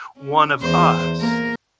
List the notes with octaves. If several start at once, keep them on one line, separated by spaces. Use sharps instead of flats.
C#4
E2 C5
A#3 A#4